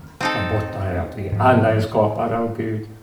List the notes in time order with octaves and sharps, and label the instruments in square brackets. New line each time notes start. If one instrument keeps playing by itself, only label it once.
[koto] C4 D#4 A4
[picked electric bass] G#2 F3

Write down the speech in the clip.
Som bottnar i att vi alla är skapade av Gud,